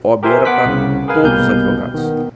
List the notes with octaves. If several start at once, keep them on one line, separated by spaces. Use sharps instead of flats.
G4 A#4 C5 E5 G#5 C6
B3 F#5 D6 F#6 B6
C2 C#3
G#4 A#4 B4 F5 G#5
C2 B2 A#3 G4 F6 G6
D#3 B3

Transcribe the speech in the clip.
A OAB era para todos os advogados,